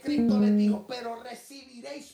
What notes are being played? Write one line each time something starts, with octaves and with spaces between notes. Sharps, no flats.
D4
A#3
G#3
G#3